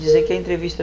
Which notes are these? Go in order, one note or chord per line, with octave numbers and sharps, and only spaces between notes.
A#4